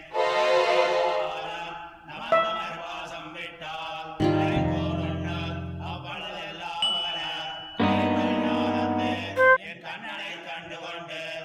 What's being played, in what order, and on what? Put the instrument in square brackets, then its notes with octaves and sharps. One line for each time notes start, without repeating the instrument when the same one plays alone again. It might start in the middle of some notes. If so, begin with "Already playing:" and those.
[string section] F#4 A4 B4 C5 D#5 F5
[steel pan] E5
[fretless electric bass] G#2 [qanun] D#3 G3 F4
[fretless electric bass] F2 C3
[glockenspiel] F#7
[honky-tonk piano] G2 [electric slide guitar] A#3 B3 D#4
[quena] C5